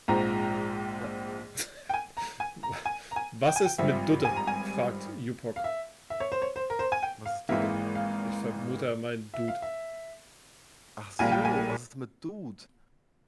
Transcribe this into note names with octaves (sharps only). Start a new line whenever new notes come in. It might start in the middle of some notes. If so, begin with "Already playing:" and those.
A#1 G#2 F3 C4 A#5
G5
G#5
A#5
G#5
A#5
G#5
A#5
G#5
G5
G#5
G5
G#1 G2 F3 C4 E5
G#5
A#5
G#5
F5
E5
E5
C#5
C5
C#5
C5
A#4
C5
G#5
G5
F5
G#1 G#2 E3 A#3 E5
F5
E5
F5
E5
A#1 A#2 G3 A#3 G#5
G5
G#5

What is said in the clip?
Was? Was ist mit Dudde? fragt Jupok. Was ist Dude? Ich vermute, er meint Dude. Ach so, was ist mit Dude?